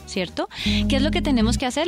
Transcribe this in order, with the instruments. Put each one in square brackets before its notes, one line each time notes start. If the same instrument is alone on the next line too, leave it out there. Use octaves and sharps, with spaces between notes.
[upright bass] F1 [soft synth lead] G#3
[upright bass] B1